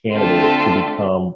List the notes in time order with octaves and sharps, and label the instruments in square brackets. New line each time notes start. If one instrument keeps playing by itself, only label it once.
[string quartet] D3 A3 C4 F4 A4